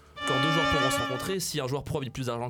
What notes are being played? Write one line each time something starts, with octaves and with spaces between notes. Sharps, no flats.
C#4 D5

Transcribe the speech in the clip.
quand deux joueurs pro vont se rencontrer, si un joueur pro a mis plus d'argent